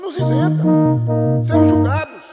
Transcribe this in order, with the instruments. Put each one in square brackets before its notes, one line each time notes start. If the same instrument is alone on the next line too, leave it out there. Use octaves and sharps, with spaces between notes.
[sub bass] C3 [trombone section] A#3 D#4
[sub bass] D#3
[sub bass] F3 [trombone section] A#3 D#4
[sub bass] D#3
C3
A#2
[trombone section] A#3 D#4
[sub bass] C3
A#2
[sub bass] G2 [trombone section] A#3 D#4
[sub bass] G2